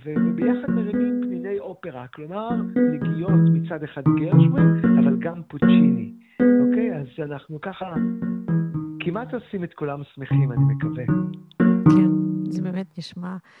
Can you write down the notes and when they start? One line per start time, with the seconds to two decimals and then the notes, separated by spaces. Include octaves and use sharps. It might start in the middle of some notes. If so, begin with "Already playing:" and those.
0.16 F#3 A#3
0.42 G#3 B3
0.68 F#3 A#3
0.93 G#3 B3
2.50 F#3 A#3
2.76 G#3 B3
3.02 E3 G#3
3.28 E3 G#3
4.06 D#3
4.32 C#3 E3
4.58 E3 G#3
4.84 F#3 A#3
5.62 F#3 A#3
6.40 G#3 B3
7.96 F#3 A#3
8.22 F#3 A#3
8.48 E3 G#3
8.74 D#3
10.31 C#3
10.57 C#3
10.82 D#3
11.08 D#3 F#3
11.60 F#3 A#3
11.86 D#3 F#3